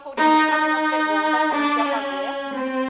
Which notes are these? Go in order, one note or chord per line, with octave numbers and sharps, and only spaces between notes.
D#4
D#4
D4
C#4
C4